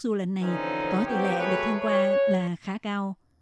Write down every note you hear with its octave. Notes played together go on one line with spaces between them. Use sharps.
D3 E3 F3 C4 C#4 D#4
F#3 B3 C4 F#4 G4
E3 F#3 A3 G#4 B4 C#5
C#5